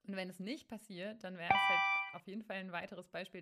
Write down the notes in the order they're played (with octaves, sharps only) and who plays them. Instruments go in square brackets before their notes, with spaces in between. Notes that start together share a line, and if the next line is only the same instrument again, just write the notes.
[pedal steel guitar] G5 B5 [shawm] D6